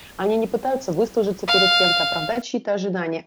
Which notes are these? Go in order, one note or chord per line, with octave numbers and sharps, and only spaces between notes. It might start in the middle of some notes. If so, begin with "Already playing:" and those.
F5